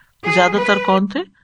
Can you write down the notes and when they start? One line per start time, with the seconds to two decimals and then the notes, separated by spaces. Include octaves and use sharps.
0.23 G#4
0.55 B4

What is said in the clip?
زیادہ تر کون تھے؟